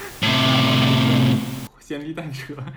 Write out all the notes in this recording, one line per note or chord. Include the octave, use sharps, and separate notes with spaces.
A2 C3